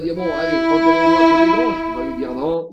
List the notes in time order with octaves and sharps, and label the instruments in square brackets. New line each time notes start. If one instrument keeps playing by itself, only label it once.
[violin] E4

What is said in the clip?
dire Bon, allez, enterrez-moi côté grange. On va lui dire Non,